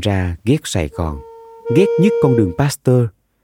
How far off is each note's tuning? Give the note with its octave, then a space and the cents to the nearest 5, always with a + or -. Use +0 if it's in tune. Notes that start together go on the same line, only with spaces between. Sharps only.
A#4 -40
A#4 +5